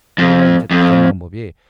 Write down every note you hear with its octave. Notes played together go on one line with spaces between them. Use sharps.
F2
F2